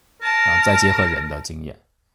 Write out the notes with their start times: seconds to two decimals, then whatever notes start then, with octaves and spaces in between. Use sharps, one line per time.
0.22 A#4 A5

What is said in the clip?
啊，再结合人的经验，